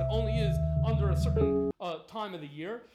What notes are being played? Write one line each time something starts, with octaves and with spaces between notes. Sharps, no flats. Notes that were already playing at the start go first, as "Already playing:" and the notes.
Already playing: C2 C3 E5
C2
D#3
D#2
C#3
D#2
F#3
A4
C#4 G#4